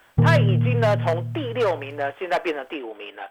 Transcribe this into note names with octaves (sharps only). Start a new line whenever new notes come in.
A#2 D#3 A#3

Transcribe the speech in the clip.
它已经呢从第六名呢，现在变成第五名了。